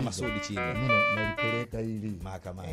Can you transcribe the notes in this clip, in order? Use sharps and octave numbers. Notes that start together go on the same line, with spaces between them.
D4
B2
D4
D5
E4
D4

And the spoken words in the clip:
Masudi chini. Eh, mimi na- nalipeleka hili Mahakamani.